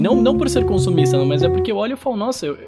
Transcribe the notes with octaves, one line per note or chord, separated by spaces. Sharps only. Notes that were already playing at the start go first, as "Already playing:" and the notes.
Already playing: A3
C#2 F4
C#2
F2 F#4
C3
C3 F#4
C3
F2 F#4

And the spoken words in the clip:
Não, não por ser consumista, mas é porque eu olho e falo, nossa, eu...